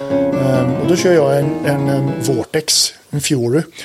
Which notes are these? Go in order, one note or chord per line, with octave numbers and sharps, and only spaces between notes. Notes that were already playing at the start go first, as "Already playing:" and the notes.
Already playing: C#3
F2 C#4
F#3 D4
F2 D4
D#4
C3
E4
G#3 F4
D#3
E2 D#4
C#3
D#4
G3 D4
E3